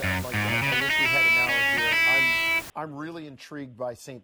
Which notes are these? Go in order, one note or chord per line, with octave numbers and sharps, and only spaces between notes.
F#2
G#2
A#2
C#3
B3
C#4
D#4
E4
C#4
D#4
E4